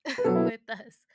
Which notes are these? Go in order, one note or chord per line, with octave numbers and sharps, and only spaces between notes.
B4
B2 F#3 A4
E4